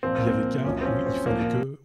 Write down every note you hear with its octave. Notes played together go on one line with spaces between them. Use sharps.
A#2 F3 C4
A#3
C4
F#2 F3 C#4
C4
C#4
C4
A#2 F3 A#3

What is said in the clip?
il y avait cas où il fallait que.